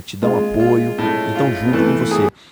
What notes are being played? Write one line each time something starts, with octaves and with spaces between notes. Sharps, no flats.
G#3 F4
F4
A2
F4
B3
E3 A3
G#4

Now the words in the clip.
Te dão apoio e estão junto com você.